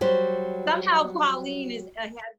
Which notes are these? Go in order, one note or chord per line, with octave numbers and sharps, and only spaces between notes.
F#3 G3 C5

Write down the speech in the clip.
Somehow Pauline is uh, has